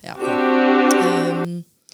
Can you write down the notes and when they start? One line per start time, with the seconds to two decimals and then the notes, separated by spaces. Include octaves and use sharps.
0.19 C4 D4 F#4 G4